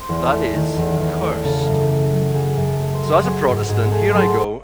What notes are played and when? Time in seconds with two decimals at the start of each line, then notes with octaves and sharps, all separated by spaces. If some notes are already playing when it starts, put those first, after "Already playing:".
Already playing: C5
0.09 E2
0.32 A3
0.55 D#3
0.77 E2
1.00 E2
1.22 A3
1.44 C#3 A4
1.67 F#2
1.89 A3
2.12 F#3
2.34 C#3 G#4
2.57 F#2
2.64 A4
2.79 A3
2.94 C5
3.02 F#3
3.24 F#3 G#4
3.46 G#2 F#4
3.69 G#2 G#4
3.92 A3 G#4
4.09 F#3 A4 C5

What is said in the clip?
That is, accursed. So, as a Protestant, here I go.